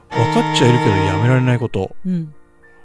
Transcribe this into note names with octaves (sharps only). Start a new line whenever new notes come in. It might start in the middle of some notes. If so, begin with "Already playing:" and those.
D#3 A4 A#4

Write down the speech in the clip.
分かっちゃいるけどやめられないこと、うん、